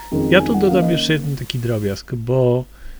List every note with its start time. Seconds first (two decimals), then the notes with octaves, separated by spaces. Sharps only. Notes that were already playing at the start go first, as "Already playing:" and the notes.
Already playing: A#5
0.12 F2 D#3 G#3 C#4
0.39 G#5
0.54 F#5
0.68 D#3 A#3 C#4 F5
0.82 D#5